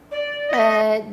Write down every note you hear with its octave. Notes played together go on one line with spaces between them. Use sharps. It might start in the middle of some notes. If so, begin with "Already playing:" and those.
D5
D#5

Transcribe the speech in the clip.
é,